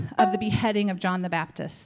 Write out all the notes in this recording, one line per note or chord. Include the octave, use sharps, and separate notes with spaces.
F#4